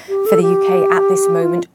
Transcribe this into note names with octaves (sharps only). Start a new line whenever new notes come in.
G4
A4
G4
F4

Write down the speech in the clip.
for the UK at this moment.